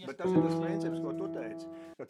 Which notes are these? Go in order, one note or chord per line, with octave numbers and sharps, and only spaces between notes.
F#3
E3